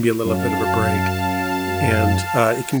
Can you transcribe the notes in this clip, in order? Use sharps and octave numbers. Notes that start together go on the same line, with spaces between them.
F#2 F5 A5